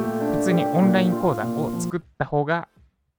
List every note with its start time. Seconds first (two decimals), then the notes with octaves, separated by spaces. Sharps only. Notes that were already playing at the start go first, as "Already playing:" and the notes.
Already playing: A#2 A3 G4
0.21 D4
0.51 G4
0.82 A#2
1.12 F4
1.43 A#2
1.73 F3